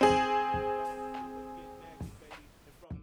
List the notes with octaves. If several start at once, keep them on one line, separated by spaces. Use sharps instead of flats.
C4 G#4